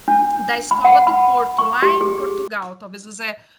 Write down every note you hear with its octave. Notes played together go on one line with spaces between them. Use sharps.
D4
B5
F#5
B5
C#6
G4
G#4